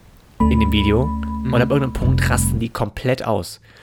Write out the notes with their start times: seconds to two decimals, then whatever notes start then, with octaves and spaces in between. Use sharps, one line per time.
0.40 D2 A3 C#4 B5
2.02 F1 G3